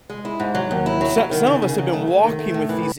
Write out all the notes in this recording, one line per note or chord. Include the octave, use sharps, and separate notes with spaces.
G#3
E4
G#2
F#3
D#2
E4
F#3
F#3
D#3
C#3
C#3
F#3
A3
A3
D#3
A3
A2
E3